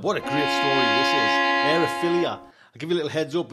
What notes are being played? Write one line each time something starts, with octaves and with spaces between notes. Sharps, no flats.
C#4 F4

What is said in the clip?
What a great story this is. Aerophilia. I'll give you a little heads up.